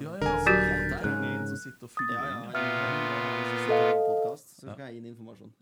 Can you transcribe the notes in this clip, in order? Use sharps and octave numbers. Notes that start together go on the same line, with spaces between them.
D#1 G#1 D3 A#4 G#5
F#3 F#4 G4 G6 A6 B6
G#2 C#3 F#6
D#6 A6
A#2 B3 F4 E5 F6
A4 D#5 F5